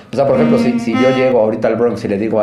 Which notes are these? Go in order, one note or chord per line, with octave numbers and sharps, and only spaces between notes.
A#3
C4